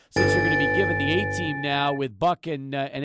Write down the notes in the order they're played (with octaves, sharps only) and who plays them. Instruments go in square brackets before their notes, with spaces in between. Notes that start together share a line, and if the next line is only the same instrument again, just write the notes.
[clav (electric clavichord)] G1 [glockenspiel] G#5 A6 D7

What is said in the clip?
Since you're going to be given the A team now with Buck and uh, and